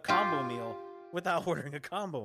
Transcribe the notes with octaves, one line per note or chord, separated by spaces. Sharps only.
F4 G4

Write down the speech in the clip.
combo meal without ordering a combo